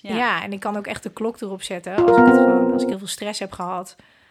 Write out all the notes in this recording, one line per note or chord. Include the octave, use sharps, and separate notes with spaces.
F4
A#4
B3
C4